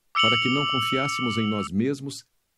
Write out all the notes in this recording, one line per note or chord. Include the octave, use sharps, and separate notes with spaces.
D6 E6 C#7 F7 F#7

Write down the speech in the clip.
para que não confiássemos em nós mesmos,